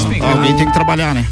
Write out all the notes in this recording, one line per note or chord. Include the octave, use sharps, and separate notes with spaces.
D3 A4
A4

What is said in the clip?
Alguém tem que trabalhar, né?